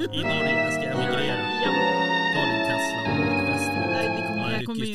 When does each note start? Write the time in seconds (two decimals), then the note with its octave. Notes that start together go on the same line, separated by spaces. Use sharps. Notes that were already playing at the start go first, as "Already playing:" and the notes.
Already playing: G#2 C4
0.23 D#3 G3 A#3 E5
0.94 B2 G3 B3 D#4 F#4 F#5
1.29 A5
1.64 F3 G#3 C#4 F#4 B4 A#5
2.35 G#3 C#4 E4 A5
2.70 A#5
3.05 G2 D3 F#3 A#3 C#4 G#5
3.76 A2 F3 A3 C4 F4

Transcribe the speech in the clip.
I Norge, jag ska emigrera. Ja. Ta din Tesla och åk västerut. Nej vi kommer, Nej, du, kommer just, ju...